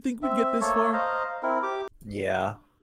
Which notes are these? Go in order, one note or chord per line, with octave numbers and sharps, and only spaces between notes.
C4 E5
A3 A#3 A4 C#5
C5 D#5 F5 A#5
C4 E4 A#4
G4 D6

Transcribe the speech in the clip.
think we'd get this far? yeah.